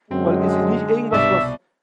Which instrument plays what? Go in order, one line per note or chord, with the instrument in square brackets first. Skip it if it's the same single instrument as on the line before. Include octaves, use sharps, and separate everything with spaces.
[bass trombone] F#2 [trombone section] D3 G#3 [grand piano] C4
[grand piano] C2 B2 D5 [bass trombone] G2 [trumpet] E5